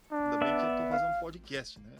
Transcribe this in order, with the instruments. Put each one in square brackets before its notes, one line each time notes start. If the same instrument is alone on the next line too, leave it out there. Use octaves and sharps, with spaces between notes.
[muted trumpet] D4
[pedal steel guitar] B3 D5 E5
[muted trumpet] F5